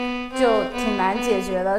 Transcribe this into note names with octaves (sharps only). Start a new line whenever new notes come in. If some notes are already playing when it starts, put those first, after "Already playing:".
Already playing: B3
C4
B3
B3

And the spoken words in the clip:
就挺难解决的。